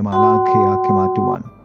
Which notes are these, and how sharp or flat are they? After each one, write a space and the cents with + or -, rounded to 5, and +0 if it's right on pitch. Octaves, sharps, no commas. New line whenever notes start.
F#4 +0 F#5 +35 C6 -20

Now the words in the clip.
മാലാഖയാക്കി മാറ്റുവാൻ